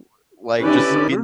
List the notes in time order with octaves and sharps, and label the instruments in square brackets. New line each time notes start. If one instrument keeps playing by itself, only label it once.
[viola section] C#4 E4 G4 B4 D5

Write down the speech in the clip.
like just beating Mhm.